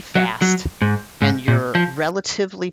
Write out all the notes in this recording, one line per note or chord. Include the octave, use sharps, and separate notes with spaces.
F#3
F#3
G#2
G#2
A#2
F3